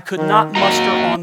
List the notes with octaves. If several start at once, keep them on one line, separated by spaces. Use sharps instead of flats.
D#3
G#1 F#2 A#3 F#4 D#5 A#5